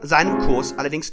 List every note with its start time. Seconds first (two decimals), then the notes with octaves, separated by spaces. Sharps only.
0.23 C#4
0.26 C3
0.29 G#3
0.32 C4
0.35 F4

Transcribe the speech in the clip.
seinem Kurs allerdings